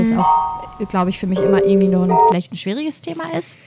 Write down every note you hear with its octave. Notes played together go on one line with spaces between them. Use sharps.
F#5 G5 A#5 C6 C#6 D#6
G4 G#4 C5 D5
A4 E5 F#5 A#5